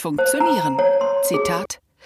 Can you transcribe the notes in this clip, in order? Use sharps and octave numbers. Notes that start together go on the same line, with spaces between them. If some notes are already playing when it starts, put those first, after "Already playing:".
C5
A#5
C#5
C6
G#4